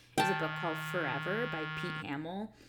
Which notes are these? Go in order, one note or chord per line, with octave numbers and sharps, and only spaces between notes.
D#3 G5 A5